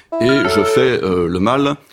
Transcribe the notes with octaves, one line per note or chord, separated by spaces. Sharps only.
E4
F6
F#3 A4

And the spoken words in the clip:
et je fais euh, le mal